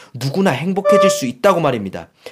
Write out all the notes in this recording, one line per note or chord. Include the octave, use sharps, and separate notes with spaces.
D5